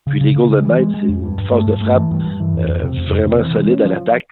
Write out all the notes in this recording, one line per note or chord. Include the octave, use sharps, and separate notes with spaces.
C#3
C#3
C#3
G#3
E3
G#3
G#3
F2
G2
G2
A3
G2
A3
E3
G2
G2
E3
F2
F2
C3
F2
F2
C3
E3
G#3
C#4
F3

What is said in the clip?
Puis les Golden Knights, c'est une force de frappe euh, vraiment solide à l'attaque.